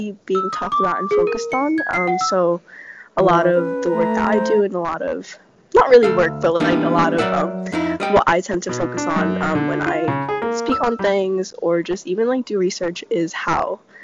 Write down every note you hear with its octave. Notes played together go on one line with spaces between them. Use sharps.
E6
D#6
D6
G#4
A#4
C#7
G#6
C7
F#5
E6
E3 F4
C#4 B4
A3 A#5
C5
D2 A4 F5
E3 G3 A#3 B3 D4 D#4
F#3 A#4 D5 E5 F#5
F2 D#4 E4
G3 D#5 G5
B2
D4
F#2
D3
F4
C#3
G#4
A#3
E6
G3